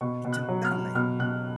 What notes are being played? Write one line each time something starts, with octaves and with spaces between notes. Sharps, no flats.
B2 C#6
B2
F#6
F#3
F6
F#3
B2 F6
B2 F#6